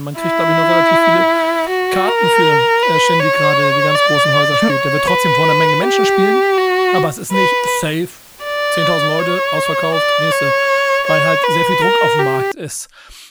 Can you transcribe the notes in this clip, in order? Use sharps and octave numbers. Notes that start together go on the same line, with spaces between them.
E4
F#4
A#4
B4
C#5
D5
C#5
B4
G4
F#4
B4
D5
C#5
D5
C#5
C#5
B4
A#4
G4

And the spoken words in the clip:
Man kriegt, glaube ich, noch relativ viele Karten für äh, Shandy gerade, der die ganz großen Häuser spielt. Der wird trotzdem vor einer Menge Menschen spielen, aber es ist nicht safe 10.000 Leute, ausverkauft, nächste, weil halt sehr viel Druck auf dem Markt ist.